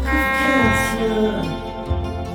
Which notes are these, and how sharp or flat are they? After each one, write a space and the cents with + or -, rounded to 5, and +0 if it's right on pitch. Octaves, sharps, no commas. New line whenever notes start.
C4 +35